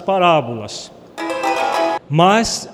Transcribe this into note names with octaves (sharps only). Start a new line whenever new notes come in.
G#3 E4
C5
G4 A4 B4
A3 A#3 C#4
E4 F#4 G#4 B5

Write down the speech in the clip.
parábolas. Mas